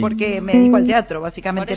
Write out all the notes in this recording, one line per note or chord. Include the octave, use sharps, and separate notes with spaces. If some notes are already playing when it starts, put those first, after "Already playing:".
Already playing: A3
B3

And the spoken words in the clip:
porque me dedico al teatro, básicamente.